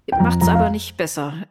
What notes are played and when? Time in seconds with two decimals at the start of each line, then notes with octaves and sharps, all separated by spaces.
0.12 G5
0.19 F2 A#5
0.41 F2 A#5
0.55 F5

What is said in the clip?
Macht's aber nicht besser.